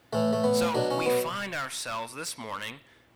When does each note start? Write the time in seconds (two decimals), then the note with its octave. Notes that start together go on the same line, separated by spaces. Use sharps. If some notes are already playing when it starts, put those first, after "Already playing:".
0.13 A2 E3 A3
0.33 A3
0.44 B3
0.74 B2 F#3 D4
0.91 C#4
1.06 B3